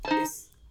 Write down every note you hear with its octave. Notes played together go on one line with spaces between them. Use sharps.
D#4 C5 A5